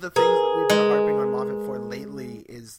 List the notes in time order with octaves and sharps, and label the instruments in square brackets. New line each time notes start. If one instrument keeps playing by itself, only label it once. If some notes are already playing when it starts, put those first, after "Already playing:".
[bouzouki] G#4 [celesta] A#4 B4 A#5
[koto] G#3